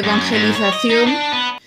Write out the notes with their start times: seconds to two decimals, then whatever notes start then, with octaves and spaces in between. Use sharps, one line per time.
0.03 F#2
0.32 G#2
0.55 C#5
0.73 D#5
0.90 D#4
1.07 D4
1.32 B3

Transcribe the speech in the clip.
evangelización